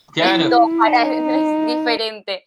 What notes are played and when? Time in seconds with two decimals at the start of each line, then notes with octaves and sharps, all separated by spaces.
0.20 E4
0.86 D#4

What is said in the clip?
Claro. no es diferente.